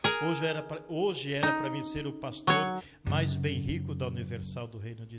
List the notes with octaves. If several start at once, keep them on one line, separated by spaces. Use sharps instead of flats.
G#4 A#4
D#4
F#3 C#5
F#2 C#3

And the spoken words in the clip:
Hoje era pra, hoje era para mim ser o pastor mais bem rico da Universal do Reino de